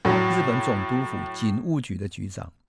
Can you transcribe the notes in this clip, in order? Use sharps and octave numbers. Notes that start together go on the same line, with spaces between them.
A2 F#3